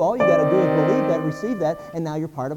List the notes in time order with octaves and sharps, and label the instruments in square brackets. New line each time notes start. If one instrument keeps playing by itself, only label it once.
[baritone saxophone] D#3 [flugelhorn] C4 [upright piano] D5